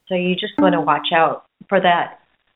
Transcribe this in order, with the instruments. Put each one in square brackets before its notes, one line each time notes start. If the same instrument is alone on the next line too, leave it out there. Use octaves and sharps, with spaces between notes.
[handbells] D4